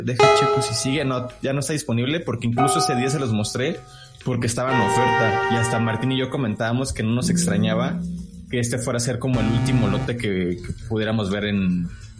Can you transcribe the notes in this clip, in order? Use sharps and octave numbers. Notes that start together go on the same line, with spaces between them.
G#4 E5
G4 F#5 D#6
G4 A#4
F3 G3 A#3
G#1 C3